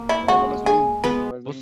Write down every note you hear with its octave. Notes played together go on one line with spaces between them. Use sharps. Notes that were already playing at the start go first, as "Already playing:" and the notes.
Already playing: A#3
E4
G#3 F#4
G#4
G#3 B3 B4